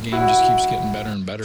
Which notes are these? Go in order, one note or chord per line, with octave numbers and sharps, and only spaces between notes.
E4 F#4